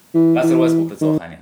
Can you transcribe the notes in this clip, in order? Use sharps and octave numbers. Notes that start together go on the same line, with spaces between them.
E3
E3
D#3